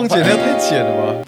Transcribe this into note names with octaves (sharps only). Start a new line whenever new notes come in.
A#3 C#4 D#4 F4 G4 G#4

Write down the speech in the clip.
凤姐那个太简了吧？